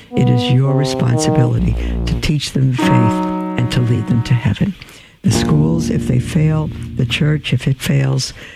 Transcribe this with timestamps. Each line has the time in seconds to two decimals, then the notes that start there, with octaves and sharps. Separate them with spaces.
0.12 B3
0.66 C3
1.12 D#3
1.58 A#1
2.78 F#3 D#4
5.31 E1 A#1 A#2